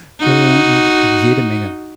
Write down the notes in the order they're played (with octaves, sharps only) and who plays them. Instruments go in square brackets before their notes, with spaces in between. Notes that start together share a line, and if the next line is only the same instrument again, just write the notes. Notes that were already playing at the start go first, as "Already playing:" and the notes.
[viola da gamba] D#4 F#4